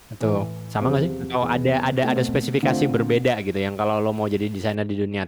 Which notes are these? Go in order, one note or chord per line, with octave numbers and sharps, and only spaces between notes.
A2 E3 A3
E2 C3 F3
E2 B2 B3
B2 A3 C4
D3 A3 C4 F4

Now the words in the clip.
Atau sama nggak sih? Atau ada ada ada spesifikasi berbeda gitu yang kalau lo mau jadi desainer di dunia